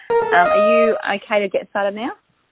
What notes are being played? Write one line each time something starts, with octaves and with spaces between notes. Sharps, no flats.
A#4
A4
F5
D#5